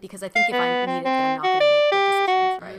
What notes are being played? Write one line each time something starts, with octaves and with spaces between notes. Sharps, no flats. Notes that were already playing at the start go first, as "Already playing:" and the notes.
F5
B3
C4
C4
F#4
D5
G4
F#4